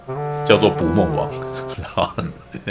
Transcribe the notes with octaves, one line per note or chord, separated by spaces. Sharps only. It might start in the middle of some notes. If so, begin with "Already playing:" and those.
C3
D3
D3
E3
D3
C3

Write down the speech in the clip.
叫做《捕梦网》，知道